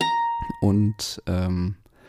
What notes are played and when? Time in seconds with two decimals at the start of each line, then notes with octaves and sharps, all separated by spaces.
0.01 A#5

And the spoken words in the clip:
Und ähm,